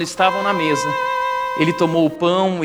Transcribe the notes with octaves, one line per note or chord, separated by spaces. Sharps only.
C5 B5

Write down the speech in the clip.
estavam na mesa, ele tomou o pão